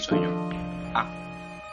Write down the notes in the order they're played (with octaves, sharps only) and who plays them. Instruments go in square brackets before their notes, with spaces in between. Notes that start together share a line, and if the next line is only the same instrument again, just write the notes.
[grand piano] F3 D4 F4 A4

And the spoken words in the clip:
soy yo. Ah.